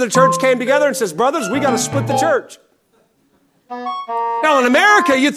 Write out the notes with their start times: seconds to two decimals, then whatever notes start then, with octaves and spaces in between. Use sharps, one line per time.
0.15 E3
0.67 C5
1.38 E5 E6 F6
1.53 B1
1.68 A3 B3 G5
1.80 D3
1.92 A#2
2.09 A3 C4 D5 G#5
3.70 B3
3.86 C#6
4.08 A#3
4.43 D#5
4.61 B3
4.89 F4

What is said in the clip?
the church came together and says, brothers, we got to split the church. Now, in America, you'd